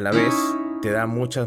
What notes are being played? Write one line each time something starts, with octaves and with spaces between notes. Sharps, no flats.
C#4 D#4 E4